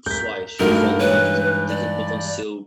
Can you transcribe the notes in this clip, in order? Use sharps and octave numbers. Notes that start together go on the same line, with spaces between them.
A#4 G6 B6
G2 A3 D#4 F#4 A4 A#4 F7
E3 G#3 B4 C#5
D5